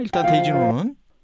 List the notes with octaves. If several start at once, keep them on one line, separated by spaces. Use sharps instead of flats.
G5
F3 F5
C4 F4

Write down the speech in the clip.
일단 대진우는